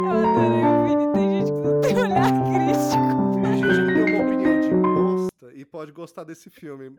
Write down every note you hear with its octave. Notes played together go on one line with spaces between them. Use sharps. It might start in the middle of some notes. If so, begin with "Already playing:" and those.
Already playing: F#3 C6
A3
A#5
A#2
D4 A5
D4
G3
D3
D3
G3
F#5
C3 G5
C3
G5
D4
C3 A5
G3
C3
F#6
F#3 G6
A#6
D#4
C7
C4
D#4 A#6
F#3
C6
F#3